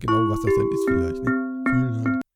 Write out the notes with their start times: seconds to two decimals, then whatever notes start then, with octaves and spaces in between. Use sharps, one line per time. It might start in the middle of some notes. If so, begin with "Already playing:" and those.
0.08 E4 C#6
0.47 G4
0.88 C4
1.27 C4
1.66 C4
2.06 C4